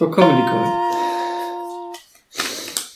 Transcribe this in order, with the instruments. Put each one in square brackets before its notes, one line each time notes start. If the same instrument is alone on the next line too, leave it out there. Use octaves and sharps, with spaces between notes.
[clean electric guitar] F4 [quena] A#5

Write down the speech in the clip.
war Comedy Gold.